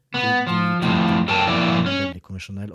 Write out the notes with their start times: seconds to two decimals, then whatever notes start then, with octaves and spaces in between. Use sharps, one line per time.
0.14 B3
0.47 F3
0.82 F2 A2 F3
1.28 A4 A#4 G5 A5
1.47 A#2 F3 E4 D5
1.86 C#4